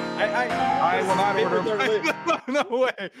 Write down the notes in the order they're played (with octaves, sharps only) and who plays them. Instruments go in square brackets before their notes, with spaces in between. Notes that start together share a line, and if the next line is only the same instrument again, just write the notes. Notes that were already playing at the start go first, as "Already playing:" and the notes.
Already playing: [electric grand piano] C#3 F3 A#3 D#4
[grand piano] D#5
[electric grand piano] C2 A#2 F3 C4 [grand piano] F5
[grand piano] G5
G#5
[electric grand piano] C3 D#3 G3 [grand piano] A#5